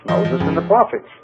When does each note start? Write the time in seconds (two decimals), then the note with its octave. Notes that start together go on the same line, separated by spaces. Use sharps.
0.08 F3 D#5
0.25 F3
0.40 C#2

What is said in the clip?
Moses and the prophets.